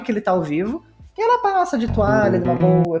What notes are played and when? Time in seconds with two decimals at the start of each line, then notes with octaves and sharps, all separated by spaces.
1.88 F1
2.07 C3
2.23 A#2
2.45 B2
2.60 E3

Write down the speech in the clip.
que ele tá ao vivo. E ela passa de toalha, numa boa,